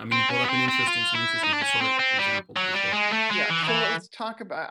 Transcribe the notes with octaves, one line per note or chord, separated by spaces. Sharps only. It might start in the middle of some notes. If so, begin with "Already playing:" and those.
C4
C#4
B3
C4
C4
F4
E4
D#4
D4
C#4
C4
C4
G3
F#3
G3
G#3
A3
G#3
E3
D#3
E3